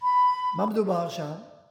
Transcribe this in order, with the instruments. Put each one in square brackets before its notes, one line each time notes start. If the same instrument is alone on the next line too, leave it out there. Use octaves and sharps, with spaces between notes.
[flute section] B5